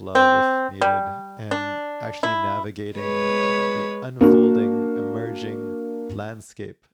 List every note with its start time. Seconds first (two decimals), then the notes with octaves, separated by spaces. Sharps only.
0.15 C4
0.81 G3
1.51 D4
2.23 E4
2.97 G#3 B4 C#5
4.21 A#3 D4 F#4